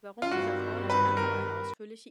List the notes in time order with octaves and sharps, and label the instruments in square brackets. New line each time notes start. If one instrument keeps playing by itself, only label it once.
[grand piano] F4
[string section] G2 D#3 G3 C4 [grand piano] F#4
[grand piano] B4
A#4